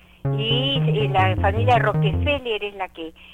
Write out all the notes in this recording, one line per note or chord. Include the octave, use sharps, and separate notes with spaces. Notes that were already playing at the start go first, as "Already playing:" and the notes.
C#3
C#3
D#3
C#3
G#2
F2
G#2
C#3
D#3
F2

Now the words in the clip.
Y eh, la familia Rockefeller es la que